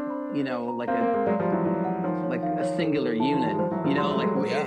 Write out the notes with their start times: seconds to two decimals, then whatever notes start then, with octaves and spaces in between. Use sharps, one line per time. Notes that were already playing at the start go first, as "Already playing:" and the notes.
Already playing: C4 D4 C5
0.10 B5
0.30 C5
0.50 C5
0.68 A#5
0.88 A#3 C4 F5
1.01 A#3 C4
1.08 F5
1.14 G#3 A#3
1.26 F#3 G#3 D5
1.40 F3 G3
1.46 D5
1.52 E3 F#3
1.65 E3 F#3 D5
1.84 F#5
2.04 D#3 F3 C#5
2.23 C#5
2.43 D#3 F5
2.62 C#5
2.81 D#3 A4
3.01 A4
3.20 E3 A5
3.33 D#3 F3
3.40 A5
3.46 F3 G3
3.54 G#3
3.59 F3 G3 C5
3.71 E3 F#3
3.77 E5
3.84 F3 G3
3.97 F#3 G#3 C6
4.10 G3 A3
4.16 C6
4.22 F#3 G#3
4.36 F#3 G#3 C5